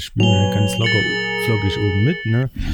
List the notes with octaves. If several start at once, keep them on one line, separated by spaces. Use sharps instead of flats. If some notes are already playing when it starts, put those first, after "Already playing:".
A#2 F#3 B4 C#5 G#5 F7 G7
G#4 A#4 A6 C#7 F#7